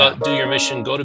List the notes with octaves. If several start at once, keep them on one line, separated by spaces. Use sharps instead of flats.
A#4 C#5 D#5
C#4